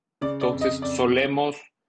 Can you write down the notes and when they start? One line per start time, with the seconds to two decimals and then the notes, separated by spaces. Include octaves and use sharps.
0.21 C#3 D5
0.41 D5
0.52 F2
0.61 D#5
0.82 F2 D5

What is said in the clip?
entonces solemos